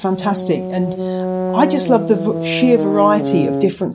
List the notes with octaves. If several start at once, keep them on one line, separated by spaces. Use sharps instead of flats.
F#3
F#3
E3
E3
D#3
C#3